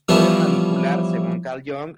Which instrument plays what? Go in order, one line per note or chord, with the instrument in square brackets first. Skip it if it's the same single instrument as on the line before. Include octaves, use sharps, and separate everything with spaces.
[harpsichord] E3 F3 G3 B3 C#4 E4